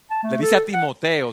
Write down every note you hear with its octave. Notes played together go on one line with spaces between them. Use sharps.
A5
A3
A4
F#5